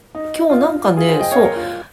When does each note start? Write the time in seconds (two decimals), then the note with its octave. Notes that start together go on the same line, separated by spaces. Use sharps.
0.15 D#4
0.50 F4
0.85 F4
0.96 F4 G#4
1.09 G#4 C5
1.20 D#5 G5
1.32 C#5 F5
1.44 A#4 C#5
1.56 F4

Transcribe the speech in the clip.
今日なんかねそう